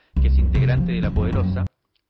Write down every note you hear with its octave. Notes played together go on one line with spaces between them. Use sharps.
C2
F2
C3
F3
F2
F2
F#2